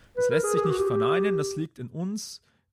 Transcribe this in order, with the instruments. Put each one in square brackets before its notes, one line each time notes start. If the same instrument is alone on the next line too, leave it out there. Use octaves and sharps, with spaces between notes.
[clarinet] B4
A#4
G#4
G#4
G4
F#4
G4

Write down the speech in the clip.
Das lässt sich nicht verneinen, das liegt in uns,